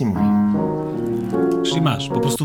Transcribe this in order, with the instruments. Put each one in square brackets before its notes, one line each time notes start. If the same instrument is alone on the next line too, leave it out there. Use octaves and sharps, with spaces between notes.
[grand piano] G#2
D#3 F#3
A#2
F3 A3 C#4 F#4
C#3
F#3 A#3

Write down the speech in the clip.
nie mówi. Czyli masz, po prostu